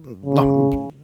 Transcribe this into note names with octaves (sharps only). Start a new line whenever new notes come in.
C#3